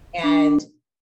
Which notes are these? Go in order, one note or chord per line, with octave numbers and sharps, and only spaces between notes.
D4